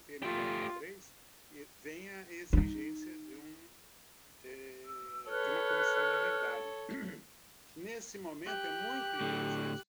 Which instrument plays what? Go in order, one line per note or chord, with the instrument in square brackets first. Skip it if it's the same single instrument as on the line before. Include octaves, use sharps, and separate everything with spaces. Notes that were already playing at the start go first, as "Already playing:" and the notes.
[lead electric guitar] A3 G4 [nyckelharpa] F4
[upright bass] D#4 E4
[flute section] E6
[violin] A4 C#5 [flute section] B4 F6 F#6
[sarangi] G4 [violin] F#6
[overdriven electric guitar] A2 D3